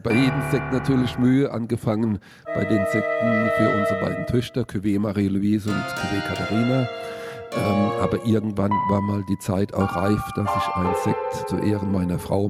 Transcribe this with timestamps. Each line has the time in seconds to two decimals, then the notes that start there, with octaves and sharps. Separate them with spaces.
0.10 D1 D2 D7
2.46 D#3 D#5 E5
5.68 C3 F3 F5 D#6 F6
5.96 D#4 G4 G5 A#5 F#6
6.36 G#2 A#3 E5
7.52 A#2 C#5 D5
8.71 B5
9.80 G5 C#6 D6 F6
10.45 D5 F5 G5 A5 C6 D6
10.84 G#4 A4 B4 C5 G5 A5